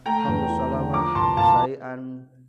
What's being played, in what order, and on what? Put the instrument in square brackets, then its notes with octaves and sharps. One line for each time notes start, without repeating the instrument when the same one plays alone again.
[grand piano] A3 [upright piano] G5 A#5
[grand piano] E2
E4
D3
[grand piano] F3 [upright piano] A#5 D6
[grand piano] C2 [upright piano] A5 C6
[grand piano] C2 [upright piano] F5 A5